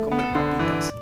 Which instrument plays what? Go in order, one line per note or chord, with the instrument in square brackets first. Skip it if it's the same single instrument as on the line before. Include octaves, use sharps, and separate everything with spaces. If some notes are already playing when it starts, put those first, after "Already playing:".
Already playing: [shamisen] A3
[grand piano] B3
D3
E3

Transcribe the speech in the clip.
comer papitas.